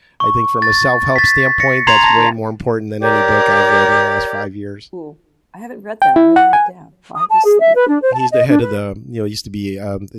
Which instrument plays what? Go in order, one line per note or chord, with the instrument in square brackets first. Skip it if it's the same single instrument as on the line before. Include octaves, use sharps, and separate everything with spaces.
[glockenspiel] C#6
A6
A6 B6
A#6 C#7
A#5 C6 G#6 C7 F7
A5 A#6
[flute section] G4 A#4 C#5 D5
[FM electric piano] G5
E4
F#5
G#5
[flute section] D#6
A5
G#4
E5
B4
D4
C5
A5
D#5
D4
B4